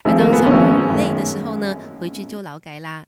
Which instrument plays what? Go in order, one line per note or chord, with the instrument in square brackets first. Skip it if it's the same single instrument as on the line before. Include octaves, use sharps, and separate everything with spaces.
[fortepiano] G#1 G#2 F3 G#3
A#3
B3
G#1 G#2 F3 G#3 C#4
F#2 D#3 G#3